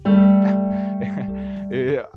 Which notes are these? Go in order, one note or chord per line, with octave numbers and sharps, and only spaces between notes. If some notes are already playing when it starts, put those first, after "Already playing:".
G3 A3